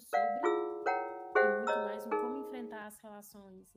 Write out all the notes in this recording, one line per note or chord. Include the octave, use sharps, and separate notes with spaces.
A#4 D5 F5 F#5
E4 F4 G#4 E6
A#4 C#5 F#5 G5 A#5
G4 G#4 C5 E5 F#5 G5
C#5 D#5 A#5 E6
D#4 G#4 A#4